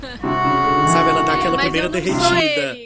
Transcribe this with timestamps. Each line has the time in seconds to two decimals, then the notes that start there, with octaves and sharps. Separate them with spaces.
0.23 C3 F#4
0.44 C#3
0.64 D3
0.78 D#3
0.85 E3
2.09 C3 F4